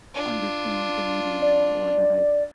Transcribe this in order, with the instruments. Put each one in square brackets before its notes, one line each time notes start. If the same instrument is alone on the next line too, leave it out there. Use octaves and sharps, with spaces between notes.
[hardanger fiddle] D4 F4
[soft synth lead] D5